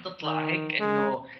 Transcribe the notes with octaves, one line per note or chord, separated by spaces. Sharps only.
D#3
G#3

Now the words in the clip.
بتطلع هيك إنه